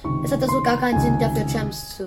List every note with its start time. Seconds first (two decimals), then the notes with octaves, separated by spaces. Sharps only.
0.04 C#2 C3 D#3 C#6
0.48 C6
0.92 C#2 C3 D#3 G#5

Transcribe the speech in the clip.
es hat also gar keinen Sinn dafür Champs zu